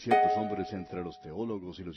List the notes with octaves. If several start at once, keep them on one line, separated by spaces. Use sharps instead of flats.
G#4 D#5 F#5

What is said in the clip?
ciertos hombres entre los teólogos y los